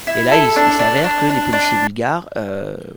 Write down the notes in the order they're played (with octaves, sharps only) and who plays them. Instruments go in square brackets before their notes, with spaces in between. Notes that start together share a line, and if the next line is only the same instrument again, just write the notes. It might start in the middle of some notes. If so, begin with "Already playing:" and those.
[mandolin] E4
A4
D4
D4
D4
D4
D4